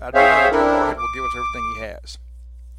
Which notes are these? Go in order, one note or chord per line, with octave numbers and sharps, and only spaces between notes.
C4 G#4 C5 C#5 E5 F5
C4 D4 E4 A4 A#4
D6